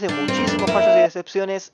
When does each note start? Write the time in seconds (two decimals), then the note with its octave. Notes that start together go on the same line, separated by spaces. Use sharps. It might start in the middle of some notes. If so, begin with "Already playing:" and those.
0.08 G3 D4
0.28 C4
0.37 F2
0.47 D4
0.59 D4
0.67 A#3 E4